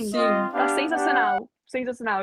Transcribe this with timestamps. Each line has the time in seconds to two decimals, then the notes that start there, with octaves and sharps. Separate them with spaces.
0.14 C4 F4 D#5
0.53 B3 D4 G4 F5
0.91 B3 D4 G4 F#5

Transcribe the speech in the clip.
Sim. Tá sensacional sensacional.